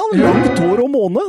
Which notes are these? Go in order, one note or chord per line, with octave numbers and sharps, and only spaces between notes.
C#4
A#2
C3
B3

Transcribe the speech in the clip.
Han. Langt hår og måne.